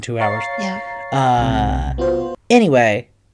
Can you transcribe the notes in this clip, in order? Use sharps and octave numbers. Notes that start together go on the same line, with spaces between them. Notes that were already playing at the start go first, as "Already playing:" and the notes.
C#5 F5 A#5 C#6 A6 C7
B1 C3
B3 F4 F#4 C5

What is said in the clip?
two hours. Yeah. Uh, anyway,